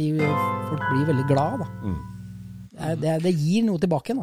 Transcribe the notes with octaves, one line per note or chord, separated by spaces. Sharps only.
B1 G#2 G3 B3 F4 A4 C5
B5 F#6 G#6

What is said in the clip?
de, folk blir veldig glad. Da. Det, det, det gir noe tilbake igjen.